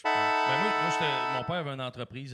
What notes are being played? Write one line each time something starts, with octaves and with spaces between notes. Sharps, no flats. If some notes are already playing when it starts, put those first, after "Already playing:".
D#4 A4 E5 F#5 A5 B5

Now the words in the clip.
Ouais. Ben moi, moi j'étais- mon père avait une entreprise.